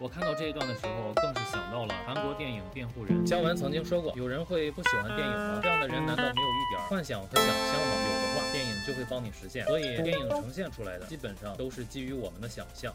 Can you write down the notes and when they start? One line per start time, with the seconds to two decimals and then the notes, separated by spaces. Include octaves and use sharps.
0.22 D#5
0.61 C5
0.84 F#3
1.17 E5
1.36 G4
1.53 F4
1.90 A#3
2.16 G#3
3.09 F3 A3
4.86 B4
5.09 G#3
5.63 A4
5.90 D#3
6.18 B3
6.37 B5
7.36 A3 C4 A4 E5 A5
9.67 D#5
9.83 G#6
9.98 E3
10.12 C#5
10.30 D4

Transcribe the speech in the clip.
我看到这一段的时候，更是想到了韩国电影《辩护人》，姜文曾经说过，有人会。不喜欢电影吗？这样的人难道没有一点幻想和想象吗？有的话，电影就会帮你实现。所以，电影呈现出来的基本上都是基于我们的想象。